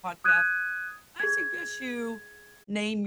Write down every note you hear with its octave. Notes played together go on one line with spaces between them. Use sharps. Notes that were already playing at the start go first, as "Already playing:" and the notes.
D#6 F#6 G#6 D#7
G#4 G#6